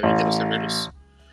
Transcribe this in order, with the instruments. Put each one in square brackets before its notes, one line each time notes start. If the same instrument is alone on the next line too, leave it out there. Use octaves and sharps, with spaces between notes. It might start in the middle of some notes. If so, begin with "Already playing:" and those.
[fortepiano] A1